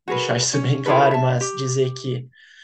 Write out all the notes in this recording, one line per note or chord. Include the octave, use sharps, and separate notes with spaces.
F#4 G#4 A#4 B4
C#4
E4 F4 G#4 A4 B4
E5 A5
G4